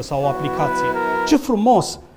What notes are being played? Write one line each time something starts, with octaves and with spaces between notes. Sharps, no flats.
F#3 B3 E4 F#4
B4
A#4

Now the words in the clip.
sau o aplicație. Ce frumos